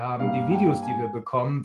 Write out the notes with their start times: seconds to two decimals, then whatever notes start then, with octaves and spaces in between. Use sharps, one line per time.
0.19 G2 G3 A#3 F5
0.51 G5
0.83 G#5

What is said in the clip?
haben, die Videos, die wir bekommen,